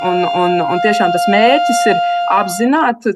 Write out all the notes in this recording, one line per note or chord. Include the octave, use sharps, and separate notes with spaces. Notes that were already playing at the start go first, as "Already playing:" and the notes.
Already playing: F5
F5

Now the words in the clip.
un, un, un tiešām tas mērķis ir apzināti,